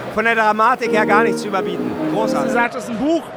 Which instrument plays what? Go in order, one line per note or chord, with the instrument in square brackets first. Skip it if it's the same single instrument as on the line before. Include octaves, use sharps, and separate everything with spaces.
[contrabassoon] D#2 [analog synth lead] A#4
[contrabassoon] C#2 [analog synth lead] G#4
[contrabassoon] B1
D#3
[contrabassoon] D#1 [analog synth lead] C5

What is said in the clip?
Von der Dramatik her gar nicht zu überbieten. Du Großartig. sagst, das ist ein Buch.